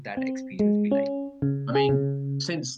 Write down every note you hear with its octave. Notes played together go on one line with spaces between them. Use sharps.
C4
G#3
C#4
C#3
G#4
C#3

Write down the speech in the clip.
that experience be like? I mean, since